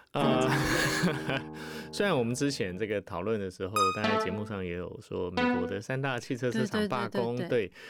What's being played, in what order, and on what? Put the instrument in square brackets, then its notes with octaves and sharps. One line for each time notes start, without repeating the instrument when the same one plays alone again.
[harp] D#2 D#3 G4
[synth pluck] D#6
A3
B3